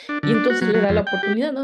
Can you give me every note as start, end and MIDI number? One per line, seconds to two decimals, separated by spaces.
0.09 0.18 62
0.23 0.34 50
0.34 0.48 62
0.50 0.60 66
0.61 0.72 54
0.74 0.84 54
0.89 1.00 41
1.07 1.22 79
1.23 1.33 67